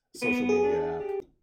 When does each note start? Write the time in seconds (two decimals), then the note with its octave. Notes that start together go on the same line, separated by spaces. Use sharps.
0.22 B3
0.49 G#4
0.62 D4
1.00 G4